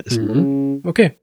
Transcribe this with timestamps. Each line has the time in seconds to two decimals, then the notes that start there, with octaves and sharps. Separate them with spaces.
0.21 G2
0.28 A2
0.35 C#3